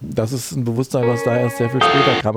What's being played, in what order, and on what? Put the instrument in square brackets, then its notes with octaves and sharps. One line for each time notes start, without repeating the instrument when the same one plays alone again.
[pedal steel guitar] C#4 [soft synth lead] A#4
[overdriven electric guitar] B3 F5 [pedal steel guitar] F4 C#5 G5 [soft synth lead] A4 [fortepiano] D#6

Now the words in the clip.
Das ist ein Bewusstsein, was da erst sehr viel später kam.